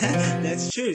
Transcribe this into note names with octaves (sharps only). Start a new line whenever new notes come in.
B2
F3
C3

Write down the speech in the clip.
that's true.